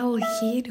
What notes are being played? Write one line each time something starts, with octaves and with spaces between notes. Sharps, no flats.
E5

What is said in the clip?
al geen